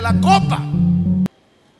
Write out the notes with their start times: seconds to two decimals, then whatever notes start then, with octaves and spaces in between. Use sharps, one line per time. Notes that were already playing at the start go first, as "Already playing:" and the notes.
Already playing: F#2
0.10 D3 F#3
0.31 D3
0.42 D3
0.53 D3
0.73 F#2 F3
0.95 D3
1.06 F#3